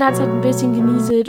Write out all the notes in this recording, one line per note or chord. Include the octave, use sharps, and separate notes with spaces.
B2 F#3 A3 C#5
B2 F#3 A3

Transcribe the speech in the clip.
da hat es halt ein bisschen genieselt